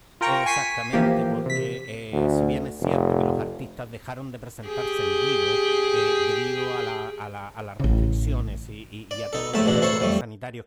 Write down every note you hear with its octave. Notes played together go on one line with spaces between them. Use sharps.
F4 A#4 G5 A#5 C#6
G#5 C#6 B6 C7 D#7
E3 F3 A#3 G4
C3 B6
D2
F1
G4 G#4
A1 C#3
D5
D#4 A4
A#1 A2 A3 E5 A5
A1 E2 B2 D4
E4 A4 C5 C#5 A5
F2 G3 A3